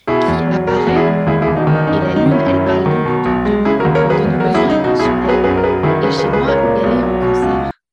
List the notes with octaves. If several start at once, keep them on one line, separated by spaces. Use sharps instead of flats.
B2 E4 G#4
E2
F#3
B2 A#4
G#4
E2 F#4
E4 G#4
G#3
D#2 E4 G#4
E4 G#4
E1
D#4 F#4
D#3 D#4
F#2 D#4
C#4
F#3
D#4
D#3
C#4 E4
F#2
F#3
D#3
B2
B1
G#3
C#3 E4 G#4
F#4 A#4
D#2
A#4 C#5
F#3
G#4 B4
E2
F#4 A#4
F#3
E4 G#4
C#3
D#4
B2 D#4 F#4
E4 G#4
B1
F#3 G#4 B4
F#2 G#4 B4
A#4
F#3 G#4 B4
D#3 E4 G#4
C#3 G#4 B4
G#4 B4
C#2
G#4 B4
G#3
A#4 C#5
A#2
B1
F#3
B2
C#2